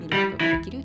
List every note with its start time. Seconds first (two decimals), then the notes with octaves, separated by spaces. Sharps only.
0.13 G3
0.41 E3